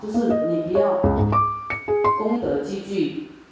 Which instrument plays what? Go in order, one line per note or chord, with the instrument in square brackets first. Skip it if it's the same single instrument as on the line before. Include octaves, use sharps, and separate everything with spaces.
[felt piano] A#3
D#5
C#5
C#2
G#2
D6
C#7
G#4
C6